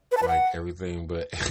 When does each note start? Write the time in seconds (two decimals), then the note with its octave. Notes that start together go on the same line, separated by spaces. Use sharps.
0.12 B4
0.17 A5
0.23 B4
0.28 F#5